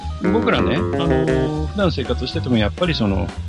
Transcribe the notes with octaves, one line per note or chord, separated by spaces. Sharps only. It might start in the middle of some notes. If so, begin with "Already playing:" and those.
G#2
G2
F2
F2
C#3
C3
C3